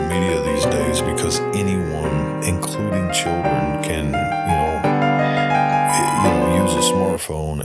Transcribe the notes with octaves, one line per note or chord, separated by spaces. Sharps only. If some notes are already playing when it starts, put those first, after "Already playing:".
Already playing: F3 C4 G4
B4
B4
C5
B2 G3 C4 D5
C5
G#4
G#4
D#3 G3 C4
C5
D#5
F5
G5
D#3 G3 D4 G5
F5
G5
G#5
G#5
D3 G3 B3 G5
F5
D#5
F5
G#5
G5
G#5
B5
B5
C6
F3 B3 D4 B5
C5
B4
B4